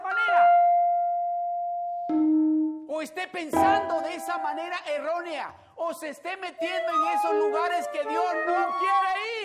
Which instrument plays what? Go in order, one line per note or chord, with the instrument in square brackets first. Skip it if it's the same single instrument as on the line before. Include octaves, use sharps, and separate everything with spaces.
[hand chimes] F6
F5
D#4
[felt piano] E4 G5
[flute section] E5
D#6
G#5
G#4
F5
D5
A4
D#5
F4
C#6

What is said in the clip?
manera? O esté pensando de esa manera errónea. O se esté metiendo en esos lugares que Dios no quiere